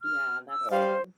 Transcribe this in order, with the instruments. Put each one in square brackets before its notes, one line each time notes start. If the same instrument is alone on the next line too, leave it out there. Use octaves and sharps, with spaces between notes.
[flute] F6
E6
[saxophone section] G3 F5 [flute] C5